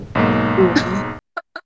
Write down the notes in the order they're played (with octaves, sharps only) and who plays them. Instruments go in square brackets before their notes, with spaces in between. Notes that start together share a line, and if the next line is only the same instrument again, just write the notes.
[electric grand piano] B1 G#2 A#3